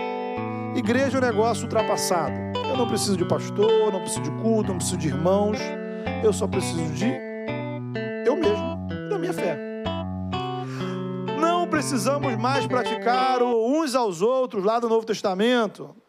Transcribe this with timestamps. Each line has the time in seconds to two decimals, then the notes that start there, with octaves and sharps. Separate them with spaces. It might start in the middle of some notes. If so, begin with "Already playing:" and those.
Already playing: G3 B3 A4
0.37 A2
0.85 G2
1.32 D3
1.79 G3 A4
2.28 G2
2.55 B4
2.64 A4
2.74 B2 G4
3.21 F#3
3.63 B4
3.69 A3 A4
4.16 B2
4.64 F#2
5.12 F#3
5.53 C4
5.59 A3 D4
6.06 F#2 C4
6.53 B2 C4
6.62 B3
6.78 B3
7.01 A3 C4
7.48 B2 D4
7.95 A3
8.43 F#2 E4
8.91 E3
9.38 A3 D4
9.86 F#2 E4
10.33 C3 F#4
10.81 F#3
11.28 A3 A4
11.76 C3
12.23 B2 G4
12.55 A4
12.70 G3
12.86 A4
13.14 G4
13.17 B3 F#4